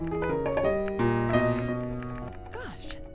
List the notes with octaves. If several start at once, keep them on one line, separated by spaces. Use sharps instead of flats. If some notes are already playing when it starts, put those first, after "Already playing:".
Already playing: E3
G#4
B4
C#3 A#4
C#5
C#5
G3 D#5
A#2
E5
B2 D#5
B2